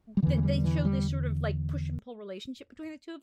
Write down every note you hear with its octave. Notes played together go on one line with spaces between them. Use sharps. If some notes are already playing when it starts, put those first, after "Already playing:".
G3
E2 D3 E3
A3
G3
E3
G3